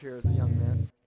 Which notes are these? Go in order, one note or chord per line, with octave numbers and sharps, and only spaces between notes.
F#2 A#2 D3